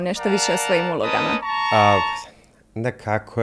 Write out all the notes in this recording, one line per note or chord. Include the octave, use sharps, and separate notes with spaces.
A#4 D5 F5 F#5 A5 A#5
C#4 A#4 B4 D#5 A5 D#6
A5 A#5 C#6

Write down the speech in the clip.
nešto više o svojim ulogama. A, nekako